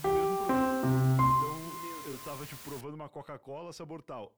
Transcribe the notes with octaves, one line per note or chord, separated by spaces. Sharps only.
G4
C4
C3
C6